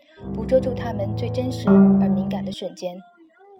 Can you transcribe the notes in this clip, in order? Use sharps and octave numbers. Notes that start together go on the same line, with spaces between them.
G1 C2
E2 A2
E2 A2
C#2 F#2 G3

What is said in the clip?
捕捉住他们最真实而敏感的瞬间。